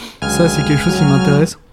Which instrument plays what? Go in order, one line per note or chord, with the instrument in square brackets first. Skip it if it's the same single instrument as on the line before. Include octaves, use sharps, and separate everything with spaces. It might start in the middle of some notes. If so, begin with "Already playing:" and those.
[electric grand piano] C#2 [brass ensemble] D3 F#3 [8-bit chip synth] G#5 F6
[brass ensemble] F#3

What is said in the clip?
ça, c'est quelque chose qui m'intéresse.